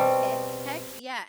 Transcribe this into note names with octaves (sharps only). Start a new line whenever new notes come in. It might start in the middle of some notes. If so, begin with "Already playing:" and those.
Already playing: B2 G3 C4